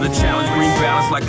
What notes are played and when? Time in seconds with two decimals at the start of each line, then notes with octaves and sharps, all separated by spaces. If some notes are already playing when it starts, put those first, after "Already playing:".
Already playing: C#3
0.19 D#4
0.47 G2 G4
0.76 A#4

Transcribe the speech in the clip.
the challenge, bring balance like